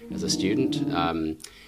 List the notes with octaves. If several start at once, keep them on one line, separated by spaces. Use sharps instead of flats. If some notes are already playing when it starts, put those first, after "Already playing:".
Already playing: A#3
F#3
D3
E3
D3
C#3